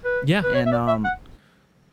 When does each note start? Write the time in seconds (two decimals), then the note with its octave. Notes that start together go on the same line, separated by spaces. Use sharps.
0.05 B4
0.43 B4
0.54 C#5
0.66 E5
0.72 D5
0.87 E5
1.04 F#5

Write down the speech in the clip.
Yeah. And um,